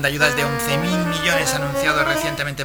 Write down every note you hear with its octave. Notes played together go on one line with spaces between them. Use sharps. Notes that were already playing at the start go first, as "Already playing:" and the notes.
B3
A#3
C#4
D4
D#4
D4
D4
C#4
B3
C4
C#4
C#4
D#4
D#4
E4
D#4
E4